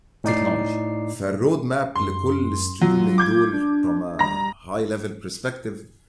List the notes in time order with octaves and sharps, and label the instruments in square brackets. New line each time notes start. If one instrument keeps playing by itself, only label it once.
[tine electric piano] A2 D#4 D5 C7
[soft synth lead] F#2 [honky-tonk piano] C6
[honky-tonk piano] F#3 [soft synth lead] F4
[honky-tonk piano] D6 G6 G#6
[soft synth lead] D4
[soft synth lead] G3 [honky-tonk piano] A#5 A#6